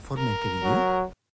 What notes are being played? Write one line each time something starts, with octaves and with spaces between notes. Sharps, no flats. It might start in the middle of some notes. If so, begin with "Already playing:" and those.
A#4
F#3